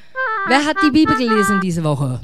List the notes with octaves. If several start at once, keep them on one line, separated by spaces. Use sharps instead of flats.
C5
A4
G4
E4
G4
A4
A4
G4